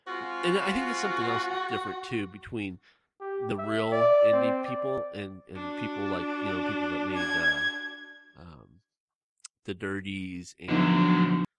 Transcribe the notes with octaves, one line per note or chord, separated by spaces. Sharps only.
G#3 C4 F4 F#4
G4
E5
D5
C4
D5
D4 F#4
G#6
D3 F3 F#3 B3 D#4